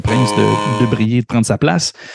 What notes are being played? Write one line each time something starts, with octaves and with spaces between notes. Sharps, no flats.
G#2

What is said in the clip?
prince de, de briller, de prendre sa place.